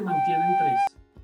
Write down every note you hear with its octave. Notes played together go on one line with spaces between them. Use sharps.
G5